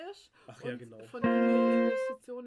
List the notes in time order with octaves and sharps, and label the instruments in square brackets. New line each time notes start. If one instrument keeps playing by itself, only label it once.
[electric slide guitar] A#3 F4 [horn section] C5